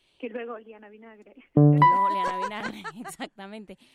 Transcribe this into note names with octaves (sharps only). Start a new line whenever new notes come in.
D3
B5